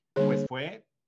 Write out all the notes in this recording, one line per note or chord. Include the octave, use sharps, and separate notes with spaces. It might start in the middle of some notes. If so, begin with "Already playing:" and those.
D3 G3 A#3 D4 G#4